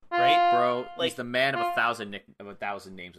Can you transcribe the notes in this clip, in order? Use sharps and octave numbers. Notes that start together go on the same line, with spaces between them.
F4
F4